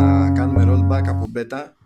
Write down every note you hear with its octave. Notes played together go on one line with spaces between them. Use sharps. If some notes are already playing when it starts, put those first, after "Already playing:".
Already playing: F#2 C#3 C#4
F#2